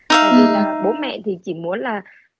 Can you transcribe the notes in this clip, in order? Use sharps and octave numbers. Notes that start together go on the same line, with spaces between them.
D#4 E5 F5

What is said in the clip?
Tại ừ. vì là bố mẹ thì chỉ muốn là